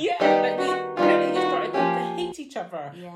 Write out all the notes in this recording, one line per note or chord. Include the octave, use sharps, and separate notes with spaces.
D#3 G3 B3 D#4 G4
F#4
D#3 G3 B3 D#4 F4
F#4
F3 A#3 C#4 G4